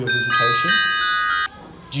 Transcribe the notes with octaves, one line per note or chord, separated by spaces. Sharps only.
G6 D#7
D#6 G#6 B6 D#7 G7
G6 A#6 F#7 G7
F#6
F6